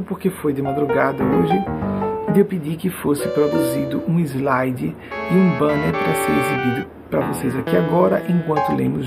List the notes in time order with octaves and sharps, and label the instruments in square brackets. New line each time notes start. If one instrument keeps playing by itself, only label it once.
[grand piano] F5
A#4
G#1
G#4
G5
D#2
G1
A4
G#3
[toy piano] F#4 B4 C#5 [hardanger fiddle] D5
[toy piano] E4 B4
[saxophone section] A3 [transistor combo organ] G#4 C#5
[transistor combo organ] D#2 F5 B5
[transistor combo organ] D4 A4 C#5 [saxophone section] G4
[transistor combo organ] F#5
[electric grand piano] E2
E3
C#5 G5 G#5 C6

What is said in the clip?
porque foi de madrugada hoje, de eu pedir que fosse produzido um slide e um banner para ser exibido para vocês aqui agora, enquanto lemos